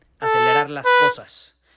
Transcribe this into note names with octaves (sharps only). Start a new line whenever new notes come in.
A4
B4